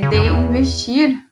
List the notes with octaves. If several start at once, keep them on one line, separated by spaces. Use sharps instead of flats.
C#3
F#2
E2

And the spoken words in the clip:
de investir